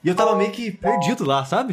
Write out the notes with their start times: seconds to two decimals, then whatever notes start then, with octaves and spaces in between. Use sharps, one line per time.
0.17 A#4 D#5 G#5 C#6
0.84 C5 F5 G#5 B5